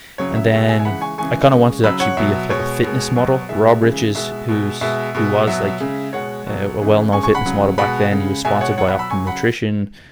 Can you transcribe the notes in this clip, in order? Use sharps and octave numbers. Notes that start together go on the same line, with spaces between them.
C#3 F#3 C#5
E5
B2 G#3 E5
E5 G#5
G#5
C#3 E3 G#3 F#5 B5
G#5 C#6
C#3 E3 G#3 G#5 C#6
C#3 G#3
C#3 F#3 B5 E6
C#5 F#5
B2 F#3 E5
B2 G#3 C#5
B2 G#3
B2 F#3
B2 G#3 E5
C#3 E3 G#3
B2 G#3 E5
B2 G#3
B2 G#3 E5
B2 G#3
B2 F#3 E5
C#3 G#3
B2 G#3 C#5 F#5
B2 F#3
C#3 E3 G#3
C#3 G#3 G#5 C#6
G#5 C#6
F#5 B5
C#3 F#3
B2 G#3 F#5 B5
C#3 G#3
B2 G#3 E5 G#5
C#5 F#5
B2 F#3 C#5 F#5
F#5 B5
B5 E6
C#3 F#3 G#5 C#6
F#5 B5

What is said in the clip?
And then I kind of wanted to actually be a, like a fitness model. Rob Riches, who's who was like uh, a well-known fitness model back then, he was sponsored by Optimum Nutrition